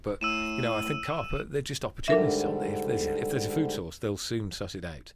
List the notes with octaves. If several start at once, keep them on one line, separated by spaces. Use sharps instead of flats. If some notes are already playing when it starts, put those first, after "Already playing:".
A2 E6 D#7 E7
G#2 D3 G3 D4 A4 A#4 E5